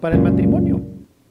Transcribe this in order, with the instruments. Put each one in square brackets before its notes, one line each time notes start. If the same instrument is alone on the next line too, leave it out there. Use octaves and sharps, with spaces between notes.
[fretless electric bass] C#2 F#2 A#2